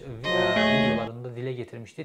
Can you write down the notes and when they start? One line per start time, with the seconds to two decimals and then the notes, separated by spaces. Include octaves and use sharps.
0.24 F3 F#3 C5 D#5
0.56 D#2 A3 G#4 C#5